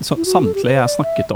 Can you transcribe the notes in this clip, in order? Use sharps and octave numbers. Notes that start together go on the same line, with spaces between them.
E4
F#4
A4
G4
B4
C5
D5
E5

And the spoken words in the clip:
så, samtlige jeg har snakket